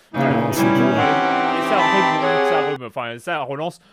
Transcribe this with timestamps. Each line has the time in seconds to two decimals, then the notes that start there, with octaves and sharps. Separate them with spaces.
0.14 C#3 E3 A#3 D#4
0.56 G3 C#4 E4
0.98 C4 G4 F#5
1.79 A5 B5
2.23 G#4 C#5 F#5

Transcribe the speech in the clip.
Voilà. Oh, et, c'est puis bon, euh, et ça remonte, ça remonte, enfin ça relance.